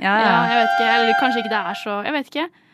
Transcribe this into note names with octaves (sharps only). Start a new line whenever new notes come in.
F5 G5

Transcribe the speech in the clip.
Ja, ja. jeg vet ikke. Eller kanskje ikke det er så Jeg vet ikke.